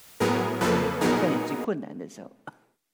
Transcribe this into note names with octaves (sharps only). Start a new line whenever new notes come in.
A2 F#3 B3 G#4 A#4
F2 C#3 F3 A#3 A4 B4
A#2 F#3 B3 D#4 G#4 A#4